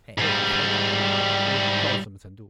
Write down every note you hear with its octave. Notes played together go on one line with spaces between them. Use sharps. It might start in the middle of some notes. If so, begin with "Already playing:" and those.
G#2 G3